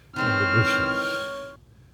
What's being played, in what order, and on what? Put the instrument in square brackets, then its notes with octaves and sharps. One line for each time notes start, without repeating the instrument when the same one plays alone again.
[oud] D#3 E3 G#3 [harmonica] C4 [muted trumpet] C#5 [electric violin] F6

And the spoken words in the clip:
in the bushes,